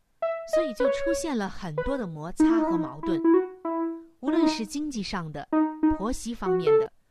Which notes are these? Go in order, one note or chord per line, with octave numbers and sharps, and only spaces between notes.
E5
D#5
B4
C#5
B4
D#4
E4
D#4
E4
D#4
E4
E4
F#4
E4
D#4
E4
D#4
D#4
D#4
F#4
A4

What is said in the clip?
所以就出现了很多的摩擦和矛盾。无论是经济上的、婆媳方面的、